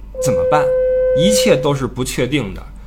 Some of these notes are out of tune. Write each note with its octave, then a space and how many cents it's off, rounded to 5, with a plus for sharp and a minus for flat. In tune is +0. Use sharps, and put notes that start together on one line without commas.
C5 -40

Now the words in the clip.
怎么办？一切都是不确定的，